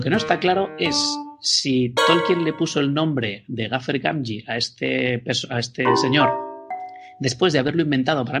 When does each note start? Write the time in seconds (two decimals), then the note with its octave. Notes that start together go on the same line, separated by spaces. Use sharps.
0.14 D#3
0.85 D4
1.97 D#4 A#4 C5 C#5 B5 C#6
5.85 C#4 E4 F4 G4 C#5 C6
6.20 D5 E5 A#5 D6
6.70 F#5